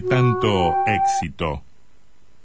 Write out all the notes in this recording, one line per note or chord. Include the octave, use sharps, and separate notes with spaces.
F#4
G5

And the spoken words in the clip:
tanto éxito